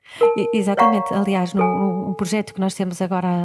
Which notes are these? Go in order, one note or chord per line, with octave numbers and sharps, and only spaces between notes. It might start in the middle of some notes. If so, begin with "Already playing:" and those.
A#4 A5
C#5 D5 F5 F#5 A#5 C#6
A4 G#5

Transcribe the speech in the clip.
Exatamente, aliás, no, no, projeto que nós temos agora